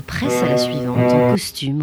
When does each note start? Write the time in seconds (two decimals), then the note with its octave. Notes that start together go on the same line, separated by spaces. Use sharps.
0.24 B2
0.93 B2